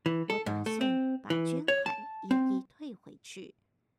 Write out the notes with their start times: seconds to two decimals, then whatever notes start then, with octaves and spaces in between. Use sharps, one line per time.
0.06 E3
0.30 A4
0.46 G#2
0.66 A3
0.81 C4
1.30 E3
1.68 C#5
1.86 A5
2.31 C4